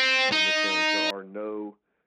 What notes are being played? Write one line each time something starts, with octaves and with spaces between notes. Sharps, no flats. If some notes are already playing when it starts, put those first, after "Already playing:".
Already playing: C4
D#4